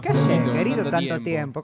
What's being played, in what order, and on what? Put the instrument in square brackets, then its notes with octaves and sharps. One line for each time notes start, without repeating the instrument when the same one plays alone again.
[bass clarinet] C#3
[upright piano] B2 A#3 C#4 [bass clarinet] D3
[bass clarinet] E3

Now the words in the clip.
¿Qué Fachinguito? querido, tanto tiempo?